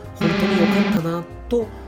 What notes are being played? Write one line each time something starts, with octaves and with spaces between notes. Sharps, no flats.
G3 G#3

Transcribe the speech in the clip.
本当によかったなと